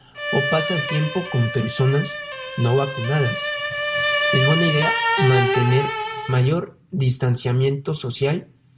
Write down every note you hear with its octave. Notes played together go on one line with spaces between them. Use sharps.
D5
C5
D5
D5
C5
D5
D5
A#4
G4
A4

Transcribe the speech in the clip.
o pasas tiempo con personas no vacunadas. Es buena idea mantener mayor distanciamiento social